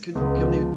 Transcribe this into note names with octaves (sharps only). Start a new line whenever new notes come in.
C#2 B3
F3